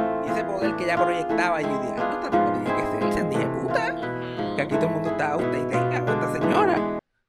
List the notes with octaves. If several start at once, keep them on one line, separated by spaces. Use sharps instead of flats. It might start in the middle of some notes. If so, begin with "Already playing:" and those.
Already playing: A2 E3 A3 C4 F4
E3 B3 F4 G#4
A2 E3 A3 D4
B3 F4 G#4
E3 A3 E4
G#3 C4 E4
B3 D4 F4 G#4
G#2 F3 B3 F4
G#3 C4 E4 G#4
F3 G#3 C4
C3 E3 A3
E3 B3 F4
B2 B3 E4 B4
G#2 F3 B3
G#2 E3 A3 E4
B3 E4 G#4
B2 B3 E4
B2 B3 F4
D3 G#3 D4
G#2 E3 B3 D4
G#3 B3